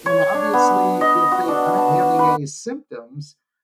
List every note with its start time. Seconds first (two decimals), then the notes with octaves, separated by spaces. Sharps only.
0.06 C#5
0.34 D4
0.53 B3
1.01 D#5
1.32 F#4
1.48 D4
1.78 A5
2.19 B4